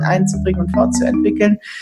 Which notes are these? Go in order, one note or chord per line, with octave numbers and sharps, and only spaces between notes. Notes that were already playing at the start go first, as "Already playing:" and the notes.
Already playing: D#3
G3
D#2
F#3
B3
B3
D#4